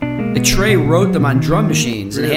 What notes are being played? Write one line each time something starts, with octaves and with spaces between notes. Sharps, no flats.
B2 D4
G#3 A#3
B2 B3
G#3
B2 F#4
B2
F#3
B2
D#3
D#3
A#3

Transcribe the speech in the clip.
Like Trey wrote them on drum machines and Really?